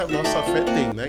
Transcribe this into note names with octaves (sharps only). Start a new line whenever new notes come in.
D#4 F#4 E5
A3 D5 G5
C4 F4
A#3 C4 F#5